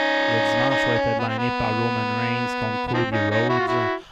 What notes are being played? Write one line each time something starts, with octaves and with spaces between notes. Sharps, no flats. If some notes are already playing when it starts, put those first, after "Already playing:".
Already playing: C#4 D#4
C#4 D#4
C#4
B3
C4
B3
B3
D#3 F3 C4
C#4 D#4
C#4 D#4
E4 F#4
F4
E4 F#4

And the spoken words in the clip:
le dimanche va être headliné par Roman Reigns contre Cody Rhodes.